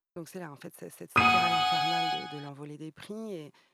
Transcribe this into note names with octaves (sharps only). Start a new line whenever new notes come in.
F#5 G#5 D#6 D#7